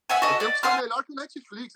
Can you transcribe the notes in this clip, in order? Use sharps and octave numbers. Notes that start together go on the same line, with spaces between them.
E5 F#5 G#5
F#4 A4 D#5
D5
F#5 G#5 C6 F6